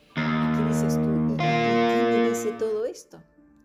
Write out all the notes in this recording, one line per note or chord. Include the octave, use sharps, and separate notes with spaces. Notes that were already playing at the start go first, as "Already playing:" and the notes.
D#2
A#3 F4